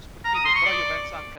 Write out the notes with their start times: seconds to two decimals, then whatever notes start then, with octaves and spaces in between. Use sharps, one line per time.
0.24 A#5
0.35 D#6
0.45 C6
0.55 C#6
0.65 D5